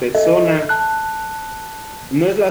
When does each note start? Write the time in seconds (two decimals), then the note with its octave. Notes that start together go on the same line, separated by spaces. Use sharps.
0.15 A4 D#5 E5
0.69 A5 F#6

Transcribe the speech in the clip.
persona, no es la